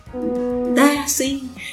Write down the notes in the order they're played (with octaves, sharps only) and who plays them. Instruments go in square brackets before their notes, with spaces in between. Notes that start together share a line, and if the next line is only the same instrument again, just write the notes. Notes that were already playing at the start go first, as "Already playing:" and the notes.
[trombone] B3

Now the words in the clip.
né, assim,